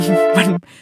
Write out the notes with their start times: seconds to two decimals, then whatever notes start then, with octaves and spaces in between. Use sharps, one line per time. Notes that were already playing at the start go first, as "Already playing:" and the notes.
Already playing: D4 F4 A4
0.08 E5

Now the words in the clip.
มัน